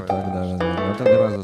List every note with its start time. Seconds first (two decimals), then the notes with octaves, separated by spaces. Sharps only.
0.10 G5
0.60 E3
0.77 A3
1.06 C5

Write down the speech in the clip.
так, да, да, да. Но это гораздо